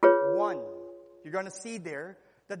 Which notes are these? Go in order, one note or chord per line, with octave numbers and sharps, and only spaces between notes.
F4 G#4 B4 C#5